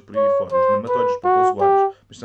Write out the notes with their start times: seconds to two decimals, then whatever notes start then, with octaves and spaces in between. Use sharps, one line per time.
0.16 C#5
0.52 C5
0.88 B4
1.24 F#4
1.60 G4